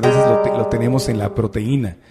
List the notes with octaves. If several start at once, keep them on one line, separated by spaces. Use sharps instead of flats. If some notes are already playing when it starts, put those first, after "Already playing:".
G3 G#3 G5 A#5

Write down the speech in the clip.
veces lo, te- lo tenemos en la proteína.